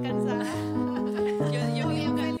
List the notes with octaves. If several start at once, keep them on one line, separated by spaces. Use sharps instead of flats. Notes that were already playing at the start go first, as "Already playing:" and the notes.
Already playing: B2
G#3
D#4
G#2
B3
G#3
G#4
D3
A#3
G#2
B3